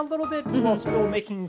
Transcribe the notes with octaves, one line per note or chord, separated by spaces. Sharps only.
D#6
D#1 E4
A#3
D2 G#3 D#4 F#4 A4 C#7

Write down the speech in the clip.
a little bit while still making